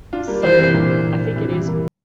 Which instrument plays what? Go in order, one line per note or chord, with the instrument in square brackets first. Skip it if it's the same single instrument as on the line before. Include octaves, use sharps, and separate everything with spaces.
[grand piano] D4 F4
G3 A#3
[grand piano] E3 G3 [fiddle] C5
[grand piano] C3 E3
A#2 D3
C3 E3
E3 G3
G3 A#3